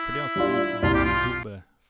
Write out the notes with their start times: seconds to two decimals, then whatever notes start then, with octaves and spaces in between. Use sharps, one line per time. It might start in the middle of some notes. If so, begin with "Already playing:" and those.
Already playing: E4
0.36 G3 D4 F4
0.83 C2 F4
0.94 G4
1.05 F4